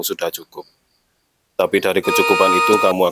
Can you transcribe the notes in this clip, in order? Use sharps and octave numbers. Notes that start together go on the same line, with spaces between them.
A#4 D#6